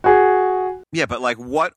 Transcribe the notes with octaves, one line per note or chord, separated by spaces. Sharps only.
F#4 G#4